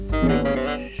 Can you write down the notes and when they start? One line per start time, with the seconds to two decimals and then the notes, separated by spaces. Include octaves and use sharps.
0.12 D#3 D#4
0.23 C#4
0.28 D3
0.34 B3
0.44 C#3 B3
0.56 C3
0.66 D3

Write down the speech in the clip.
うん。